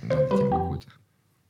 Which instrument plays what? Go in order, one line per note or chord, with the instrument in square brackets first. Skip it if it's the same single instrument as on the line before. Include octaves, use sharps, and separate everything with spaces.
[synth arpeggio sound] C3 C5
G3 B4
F2 G4